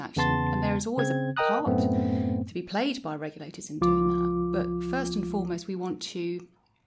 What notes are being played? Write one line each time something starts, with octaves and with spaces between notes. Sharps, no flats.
E2 C#3 B3 A5 C6 A6
C#3 C4 G#6
A#4 D#5 G5 A#5 D#6 F#6
F#2 A2 A3 B3 C4
C#2 F3 F4 D6